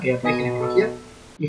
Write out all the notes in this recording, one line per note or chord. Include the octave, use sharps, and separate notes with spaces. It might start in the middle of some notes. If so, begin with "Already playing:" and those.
B2 B3 D#5 G#5
A4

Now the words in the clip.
pediatría, ginecología, y